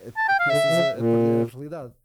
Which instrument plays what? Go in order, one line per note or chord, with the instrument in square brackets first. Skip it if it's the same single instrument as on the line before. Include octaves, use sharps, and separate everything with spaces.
[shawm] A5
G5
F5
[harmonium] D3 [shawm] E5
[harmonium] E3
F3
A#2